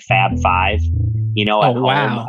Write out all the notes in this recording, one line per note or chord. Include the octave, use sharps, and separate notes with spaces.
B2
E1 B3
E1
E2
A2
A2